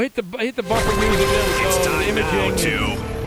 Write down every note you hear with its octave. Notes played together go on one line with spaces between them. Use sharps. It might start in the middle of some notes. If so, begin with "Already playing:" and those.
G4 C5
D3 A#4 B4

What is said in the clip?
Hit the hit the bumper music. There we go. It's the time now imaging.